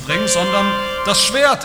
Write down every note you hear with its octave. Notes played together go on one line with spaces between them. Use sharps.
C5 D5 C6 D6 F6